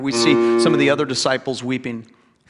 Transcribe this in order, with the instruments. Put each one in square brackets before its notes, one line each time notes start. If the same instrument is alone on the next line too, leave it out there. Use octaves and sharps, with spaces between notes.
[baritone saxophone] A#2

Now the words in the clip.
We see some of the other disciples weeping.